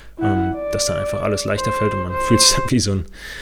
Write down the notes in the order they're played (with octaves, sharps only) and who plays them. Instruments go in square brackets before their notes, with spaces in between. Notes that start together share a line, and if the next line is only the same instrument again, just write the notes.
[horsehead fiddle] E4 F#5
D5
C5
C5